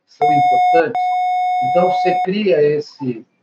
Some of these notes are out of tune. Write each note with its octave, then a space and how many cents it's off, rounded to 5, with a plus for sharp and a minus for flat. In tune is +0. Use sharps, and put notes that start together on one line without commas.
F#5 -35
F#5 -25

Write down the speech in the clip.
são importantes. Então, você cria esse,